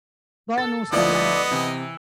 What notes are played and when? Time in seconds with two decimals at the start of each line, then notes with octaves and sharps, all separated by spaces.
0.58 A4 A6
0.92 D2 F3 B3 E4 D5 D#5
1.51 C3 E3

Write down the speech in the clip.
waarin ons geplant is.